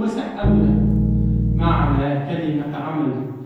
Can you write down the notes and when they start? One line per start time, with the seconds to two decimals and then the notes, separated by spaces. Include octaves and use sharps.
0.44 A#1 D#3 G#3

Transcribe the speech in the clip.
واسع أوي ده معنى كلمة عمل